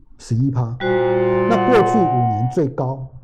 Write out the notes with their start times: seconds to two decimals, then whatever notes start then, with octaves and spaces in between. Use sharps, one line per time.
0.80 A#2 G3 F#4 C5
1.52 F#5